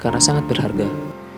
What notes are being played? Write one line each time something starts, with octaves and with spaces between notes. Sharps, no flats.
D2 D4 A#5
D3 D#3 F#3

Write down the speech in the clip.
karena sangat berharga.